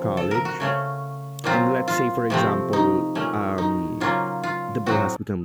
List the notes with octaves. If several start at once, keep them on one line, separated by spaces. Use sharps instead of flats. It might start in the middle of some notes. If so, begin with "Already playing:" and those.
Already playing: C#3 F3 C4
A4
A#4
F#4
C#3 A3 C#4
A#2 F#3 C4 F4
F4
C3 F3 A3 C4
D#4
A#2 A3 C#4
D#4
C#3 F#3 A#3 C#4 F4
F4
A2 F#3 C4 F#4